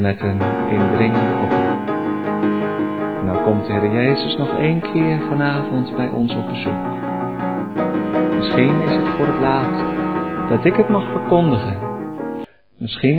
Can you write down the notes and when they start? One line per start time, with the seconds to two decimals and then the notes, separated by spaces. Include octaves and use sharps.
0.21 C#2
0.40 B2 A#3 C#4 F#4
0.59 C#2
0.76 B2 A#3 C#4 F#4
0.95 C#2
1.14 B2 A#3 C#4 F#4
1.31 C#2
1.50 B2 A#3 C#4 F#4
1.68 G#2
1.87 D#3 G#3
2.06 G#2
2.24 D#3 G#3
2.43 G#2
2.60 D#3 G#3
2.79 G#2
2.97 D#3 G#3
3.15 D#3
3.34 A#3 E4 G#4
3.52 D#3
3.70 A#3 E4 G#4
3.89 D#3
4.07 A#3 E4 G#4
4.26 D#3
4.45 A#3 E4 G#4
4.63 D#2
4.82 D#3 G#3
5.00 D#2
5.19 D#3 G#3
5.37 D#2
5.55 D#3 G#3
5.74 D#2
5.92 D#3 G#3
6.11 B2
6.29 F#3 C#4
6.47 B2
6.65 F#3 C#4
6.85 B2
7.03 F#3 C#4
7.21 B2
7.39 F#3 C#4
7.57 G#2
7.76 D#3 F#3 B3 D#4
7.94 G#2
8.13 D#3 F#3 B3 D#4
8.32 G#2
8.50 D#3 F#3 B3 D#4
8.69 G#2
8.87 D#3 F#3 B3 D#4
9.06 E2
9.23 D#3 F#3
9.41 E2
9.60 D#3 F#3
9.79 E2
9.97 D#3 F#3
10.15 E2
10.34 D#3 F#3
10.52 B2
10.70 G#3 B3
10.90 B2
11.07 G#3 B3
11.25 B2
11.44 G#3 B3
11.63 B2
11.82 G#3 B3
11.99 D#3
12.18 A#3 C#4